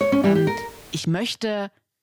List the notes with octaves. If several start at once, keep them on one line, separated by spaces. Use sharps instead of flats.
C#5
C#4
G3
G4
A#4